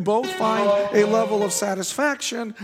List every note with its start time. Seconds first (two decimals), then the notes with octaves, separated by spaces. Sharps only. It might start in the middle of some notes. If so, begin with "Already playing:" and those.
0.23 F#4
0.42 F#3
0.55 G3
0.97 F3
1.41 A#4